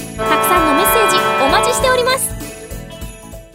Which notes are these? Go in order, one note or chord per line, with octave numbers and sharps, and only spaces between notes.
C3 F#3 G3 A3